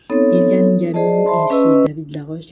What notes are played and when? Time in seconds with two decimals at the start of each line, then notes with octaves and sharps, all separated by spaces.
0.10 B3 C4 D#4 A4 C#5
0.94 G#4 C5 D5 D#5 A5
1.26 C5 E5 A5 B5 C6
1.50 C#4 B4 D#5 E6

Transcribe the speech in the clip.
Eliane Gami et chez David Laroche.